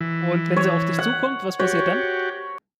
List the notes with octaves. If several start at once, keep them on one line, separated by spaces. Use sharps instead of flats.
E3
C#5
F#5
F#4 G4 C#5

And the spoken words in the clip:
Und wenn sie auf dich zukommt, was passiert dann?